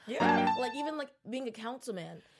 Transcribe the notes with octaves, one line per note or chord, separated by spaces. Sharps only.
G2 F#3 A#3 D4 A#5
A5
G5
A5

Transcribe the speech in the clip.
Yeah. Like, like even like being a councilman,